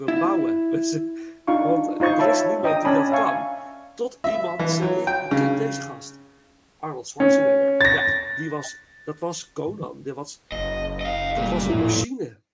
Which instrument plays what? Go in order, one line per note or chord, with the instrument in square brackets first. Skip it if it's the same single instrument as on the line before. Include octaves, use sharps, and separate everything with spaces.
[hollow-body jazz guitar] E4
[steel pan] D4 D#4 F4 F5 C#6
D#4 F4 C5 C#6 D#6
C#5 E5 A5 B5
D4 D#5 G5 A#5 D#6
C#4 A#4 D5 G#5 A5 B5
E5 F5 G#5 C#6
[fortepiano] E5
E3
F#3
G5
C#3
[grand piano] C#4
A6 A#6
[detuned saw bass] F#1 [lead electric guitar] D#5
[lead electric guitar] D#5 F5
[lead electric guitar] A#2 [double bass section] G3 A3
[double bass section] F2 [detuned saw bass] A2 [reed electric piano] E4